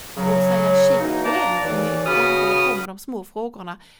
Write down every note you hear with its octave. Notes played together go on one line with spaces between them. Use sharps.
C#3 F#3
B2 E3 A#3 D#4
D4 F4 B4 A5 A#5 D6
D#2 E3 D5
C#3 B3 F#4 B5 D#6 F6